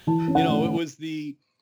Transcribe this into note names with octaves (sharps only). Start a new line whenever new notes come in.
E3 A5
C#4
F#5
A3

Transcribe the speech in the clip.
You know, it was the